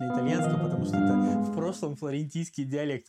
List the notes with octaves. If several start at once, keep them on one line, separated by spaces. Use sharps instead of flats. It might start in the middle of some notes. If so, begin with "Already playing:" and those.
Already playing: F5
B3
D#3
F5
F3 D#5
F3
G2
G2 F5
B3
G#3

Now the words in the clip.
на итальянском, потому что это в прошлом флорентийский диалект,